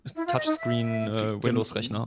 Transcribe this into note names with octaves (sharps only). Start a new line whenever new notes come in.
E4
F4
D#5
D#4
E5